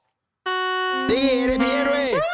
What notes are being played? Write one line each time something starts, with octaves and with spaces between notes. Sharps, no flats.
F#4
C4
A#3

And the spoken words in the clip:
DJ, eres mi héroe.